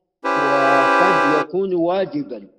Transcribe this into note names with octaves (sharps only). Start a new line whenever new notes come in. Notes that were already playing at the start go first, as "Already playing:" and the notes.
C#4 E4 G4 B4 C5